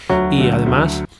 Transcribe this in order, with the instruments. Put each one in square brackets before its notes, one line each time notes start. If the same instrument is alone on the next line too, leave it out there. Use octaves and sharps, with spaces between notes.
[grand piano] D2 [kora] F#3
[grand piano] D3 A3
D2